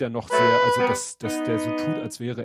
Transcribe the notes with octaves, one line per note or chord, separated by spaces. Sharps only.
F#3 A3 B4
G3 B3
B3 D#4